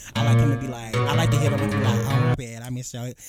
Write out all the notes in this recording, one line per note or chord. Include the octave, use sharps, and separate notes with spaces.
A#2
B2
A#2
A#2
G#2
G#2
G#2
A#2
B2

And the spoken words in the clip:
I like him to be like, I like to hit him up and be like, "Oh my bad, I missed your